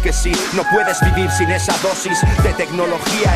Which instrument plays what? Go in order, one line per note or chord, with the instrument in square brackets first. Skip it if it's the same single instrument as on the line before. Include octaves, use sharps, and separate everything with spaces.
[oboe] G#5
F#5
E5
G#5
F#5
G#5
A5
G#5
E5